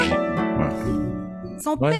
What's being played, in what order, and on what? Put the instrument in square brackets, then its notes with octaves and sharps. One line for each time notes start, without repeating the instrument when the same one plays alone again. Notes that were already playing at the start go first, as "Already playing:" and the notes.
Already playing: [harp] F#3 A3 E4 [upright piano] E5
[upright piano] D5
[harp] F#3 A3 E4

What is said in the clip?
sociologie. Ouais. Sont Ouais.